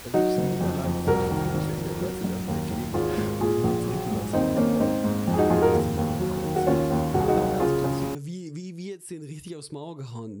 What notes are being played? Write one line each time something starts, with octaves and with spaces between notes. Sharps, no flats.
F#3 D#4 F#4
F#1
F2
F2
C2 F#4 A#4
D#3
G#1
F3
F#3
F#2
D#2
D#2
G#1 F4 G#4
G#2
A#2 F4 G#4
A#1
F#3
G#2
D#2 C4 D#4
D#2 A#3 C#4
C#4
G#2 C4 D#4
G#2
F2
G#4
D#4 F#4
F2 F4 G#4
F#4 A#4
D#2
D#2
F#3
D#3
F#4
D#2 C#4 F4
D#2
C2 F#4
G#4
D#4 F#4
F#3
C#3 F4 G#4
C#3